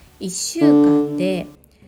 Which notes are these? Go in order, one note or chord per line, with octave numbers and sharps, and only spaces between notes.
D3